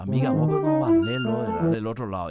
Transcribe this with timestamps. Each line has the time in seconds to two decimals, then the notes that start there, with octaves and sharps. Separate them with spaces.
0.07 C3
0.20 C4
0.33 D#3
0.48 G4
0.63 D#4
0.85 E4
1.02 F6
1.25 A3
1.47 A4
1.60 E3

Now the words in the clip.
Amiga, vos no valelo del otro lado.